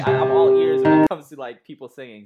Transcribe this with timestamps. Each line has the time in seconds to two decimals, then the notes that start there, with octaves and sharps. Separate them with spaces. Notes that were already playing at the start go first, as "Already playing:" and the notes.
0.06 C3
0.85 D#3